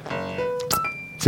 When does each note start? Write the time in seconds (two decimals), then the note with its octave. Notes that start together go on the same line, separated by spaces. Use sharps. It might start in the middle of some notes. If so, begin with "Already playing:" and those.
0.10 F#1
0.38 B4
0.73 E6
0.85 D7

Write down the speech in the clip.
It's